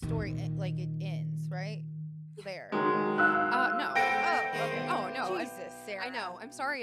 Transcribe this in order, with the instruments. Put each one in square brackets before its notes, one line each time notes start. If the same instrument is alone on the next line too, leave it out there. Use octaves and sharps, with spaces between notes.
[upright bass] A#2 D#3
[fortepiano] D#3 F#3 G#3
[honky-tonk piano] F5 E6 F#6
[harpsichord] B3 A4 C5 [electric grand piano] G5 A#6 D7
[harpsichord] D#3 G#3 C5
B1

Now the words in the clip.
story e- like it ends right there. Uh, no. Oh, okay. Oh, no, I'm- Jesus, Sarah. I know. I'm sorry.